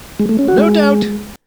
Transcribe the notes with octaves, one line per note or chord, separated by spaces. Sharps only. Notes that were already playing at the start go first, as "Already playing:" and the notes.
G#3
A3
C#4
F#4
G#3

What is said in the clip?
No doubt,